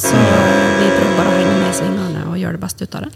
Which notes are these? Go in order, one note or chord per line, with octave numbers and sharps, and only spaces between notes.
F#2 C#3 E3 E4 C5 C#5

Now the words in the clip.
Så mm. vi prøver bare å henge med i svingene og gjøre det beste ut av det.